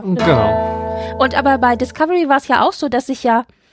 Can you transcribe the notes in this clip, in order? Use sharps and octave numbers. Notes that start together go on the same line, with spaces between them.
E2 A3